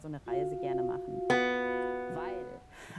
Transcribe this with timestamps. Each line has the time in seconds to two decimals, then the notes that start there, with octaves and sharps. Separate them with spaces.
0.26 F4 F#4 F5
1.30 B3